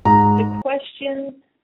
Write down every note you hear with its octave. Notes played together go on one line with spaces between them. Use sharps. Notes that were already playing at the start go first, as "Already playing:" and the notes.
G#2 A#5